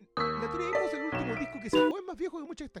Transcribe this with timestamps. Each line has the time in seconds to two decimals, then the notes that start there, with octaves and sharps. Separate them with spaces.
0.17 D#2 C#6 D#6 E6 B6
0.73 A4 D5 B6
1.12 B1 C#5 E7
1.35 E5 D7
1.73 D#4 B4 F7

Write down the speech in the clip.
La Tori Amos, el último disco que sacó, es más viejo que mucha de esta